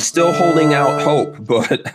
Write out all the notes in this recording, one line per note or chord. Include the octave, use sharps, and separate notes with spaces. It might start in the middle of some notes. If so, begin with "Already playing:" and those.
D3 E5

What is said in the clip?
still holding out hope, but